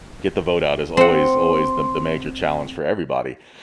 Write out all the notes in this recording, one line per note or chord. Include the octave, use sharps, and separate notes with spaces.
C4 F#5 C6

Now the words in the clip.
Get the vote out is always, always the, the major challenge for everybody.